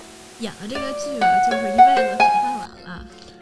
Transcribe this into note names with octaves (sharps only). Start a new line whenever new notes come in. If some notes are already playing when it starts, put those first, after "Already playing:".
D5
F#5
C#5
F#5
C5
G#5